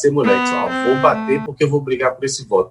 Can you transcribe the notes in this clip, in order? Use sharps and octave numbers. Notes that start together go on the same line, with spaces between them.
B3
C4
A3